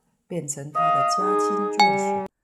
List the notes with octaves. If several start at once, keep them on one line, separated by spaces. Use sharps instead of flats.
D#5 F5 D#6
D#4 G#4
G3 G#5